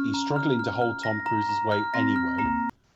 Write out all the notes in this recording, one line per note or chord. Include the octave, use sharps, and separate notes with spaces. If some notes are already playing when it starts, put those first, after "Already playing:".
Already playing: C#4 F6
A#5
F6
F6
F6
A#6
A#5
A#5
F6
C4 A#6
F6
A#3 A#5